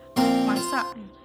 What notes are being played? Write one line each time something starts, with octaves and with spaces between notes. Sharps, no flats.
A#2 F3 C4 A#4 F5 C6
F4 C5